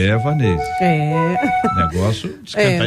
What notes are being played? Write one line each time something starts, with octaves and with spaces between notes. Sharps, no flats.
F#5
A4
F#5
B4
F#5
E6